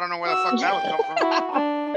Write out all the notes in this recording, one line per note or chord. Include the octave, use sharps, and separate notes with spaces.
F#4 E6
G5
E4 F#4
D4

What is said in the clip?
don't know where the fuck that would come from,